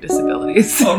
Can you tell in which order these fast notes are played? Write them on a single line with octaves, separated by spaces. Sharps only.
F#4 D4 D#5